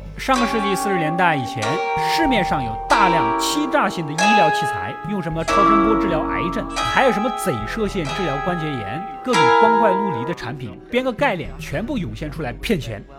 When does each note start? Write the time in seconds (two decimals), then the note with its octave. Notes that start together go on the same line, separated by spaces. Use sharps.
0.34 C#4 G4 C#5
1.62 G4 A#4 C#5
2.90 C#4 E4 G4 A#4
4.18 G#4 E5 G#5
5.48 A#3 C#4 E4
6.76 G#4 E5 G5
8.05 G#4 E5 G5
9.33 E4 A#4 F5 G#5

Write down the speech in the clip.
上个世纪四十年代以前，市面上有大量欺诈性的医疗器材，用什么超声波治疗癌症，还有什么镭射线治疗关节炎，各种光怪陆离的产品，编个概念，全部涌现出来骗钱。